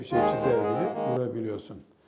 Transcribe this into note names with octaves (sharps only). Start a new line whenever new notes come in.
D#2 D#3 G#3 F4
G#4
C5
C5
G#2 G#3 A#4
G#4
C4
A#3
D#3 G#3 A#3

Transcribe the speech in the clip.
bir şey çizer gibi vurabiliyorsun.